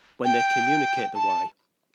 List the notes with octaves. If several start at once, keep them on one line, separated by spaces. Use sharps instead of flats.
G5
A5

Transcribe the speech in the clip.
when they communicate the why.